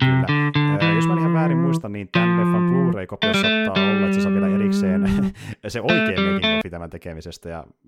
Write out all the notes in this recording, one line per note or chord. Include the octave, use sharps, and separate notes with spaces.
C3
D3
D3
E3
F3
A3
G3
A3
G3
A3
G3
A3